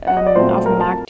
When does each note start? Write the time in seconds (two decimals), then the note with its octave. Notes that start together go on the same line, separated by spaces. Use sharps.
0.07 F#5
0.17 D#5
0.27 D5
0.35 A#2 F#3 A3 C4 C5
0.51 C5
0.66 A#4
0.81 A5